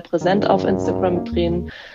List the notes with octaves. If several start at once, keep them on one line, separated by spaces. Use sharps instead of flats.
F#2 D#3
G#2
G#2
C#2
D#4
A#3
A#3
D#2
C#3